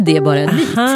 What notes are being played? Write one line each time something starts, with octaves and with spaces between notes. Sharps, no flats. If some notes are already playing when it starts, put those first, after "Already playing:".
G4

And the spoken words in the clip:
det bara en myt?